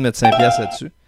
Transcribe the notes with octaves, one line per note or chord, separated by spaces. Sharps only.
G5
E5
F5